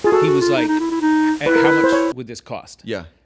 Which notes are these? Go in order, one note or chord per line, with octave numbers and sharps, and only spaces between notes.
F4 G#4
F#4 A4
F#4
F4
D#4
D#4
E4
E4
D#4
E4 B4
A#4
B4
C5
C#5